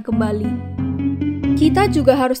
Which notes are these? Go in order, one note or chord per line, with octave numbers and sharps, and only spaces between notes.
F#2 C#3 A#3
B3
F#2 C#3 C4
C#4
D4
E2 B2 C#4
C4
B3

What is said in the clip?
kembali. Kita juga harus